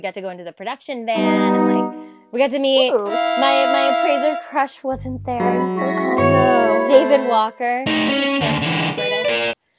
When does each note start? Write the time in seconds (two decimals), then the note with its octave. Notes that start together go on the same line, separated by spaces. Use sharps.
1.17 G3 B3 D#4
3.07 E4 F5
4.92 G1
5.40 G2 F#3 G#3 B5
5.77 G#3 E4 F#4 C#6 A#6 B6
6.18 G2 D#3 C#5 C#6
6.55 B5
6.93 A3 C5
7.87 A3 D#4
8.09 C#4
8.41 D#2 D3
8.62 D3 E3
8.98 B4
9.25 A#4 D5